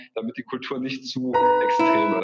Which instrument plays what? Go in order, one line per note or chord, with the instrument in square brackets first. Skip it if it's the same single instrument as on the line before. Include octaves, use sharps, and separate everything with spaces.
[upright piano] B4 A#5
[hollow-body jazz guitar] E4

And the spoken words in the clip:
damit die Kultur nicht zu extrem wird.